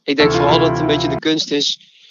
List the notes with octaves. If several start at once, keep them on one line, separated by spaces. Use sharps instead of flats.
D2 C3 E3 A4
F4
C3 E3 E4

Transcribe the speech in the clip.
Ik denk vooral dat het een beetje de kunst is